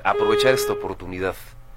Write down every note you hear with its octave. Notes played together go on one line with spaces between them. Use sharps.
G#4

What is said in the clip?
aprovechar esta oportunidad?